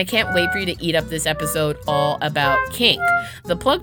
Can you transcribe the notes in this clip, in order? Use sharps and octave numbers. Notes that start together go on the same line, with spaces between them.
F#5
D5
C#5
C5
F5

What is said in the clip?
I can't wait for you to eat up this episode all about kink. The Plug